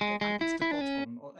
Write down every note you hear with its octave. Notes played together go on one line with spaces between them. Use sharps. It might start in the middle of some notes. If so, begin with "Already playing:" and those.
G#3
G#3
E4
E4
D4
C#4